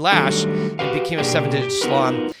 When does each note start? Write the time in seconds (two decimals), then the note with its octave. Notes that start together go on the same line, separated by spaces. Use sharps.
0.12 D#3 F#3 G3 A3 D4 A4
0.79 F#4 G4 B4 F5
1.18 B2 A#3 D4 G4 G#4
1.61 G4
1.81 B3 D#4 F4 F#4 A#4 B4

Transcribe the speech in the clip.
Lash and became a seven digit salon